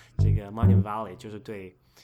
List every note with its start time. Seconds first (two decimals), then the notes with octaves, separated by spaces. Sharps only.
0.19 G1
0.63 G2 F#3